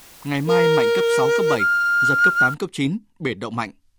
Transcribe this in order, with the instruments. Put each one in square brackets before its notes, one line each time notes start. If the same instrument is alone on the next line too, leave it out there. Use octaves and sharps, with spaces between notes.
[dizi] A#4
F6